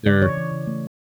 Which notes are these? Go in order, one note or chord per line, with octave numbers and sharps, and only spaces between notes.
C#3 D5
E3 C#5
E3
C#3
A3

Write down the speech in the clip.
they're.